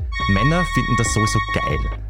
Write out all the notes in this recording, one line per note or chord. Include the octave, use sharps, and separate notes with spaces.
C#6 A#6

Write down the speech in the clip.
Männer finden das sowieso geil,